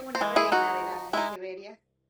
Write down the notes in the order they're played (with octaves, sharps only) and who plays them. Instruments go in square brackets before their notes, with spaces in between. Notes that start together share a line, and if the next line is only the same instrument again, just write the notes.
[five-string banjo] C5
E3 G#3
E4 G#4
D#4 F#4
G#3 D#4 E4